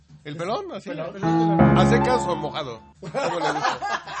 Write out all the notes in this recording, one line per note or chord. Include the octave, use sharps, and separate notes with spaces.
E3
C#2
A5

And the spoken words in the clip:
¿El pelón? ¿Así? El pelón de la noche. ¿A secas o mojado? ¿Cómo le gusta?